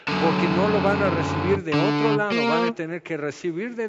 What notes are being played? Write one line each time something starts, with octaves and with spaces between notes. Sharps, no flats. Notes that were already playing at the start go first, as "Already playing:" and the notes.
F#2 D3
D3
A#3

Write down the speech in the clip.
porque no lo van a recibir de otro lado, van a tener que recibir de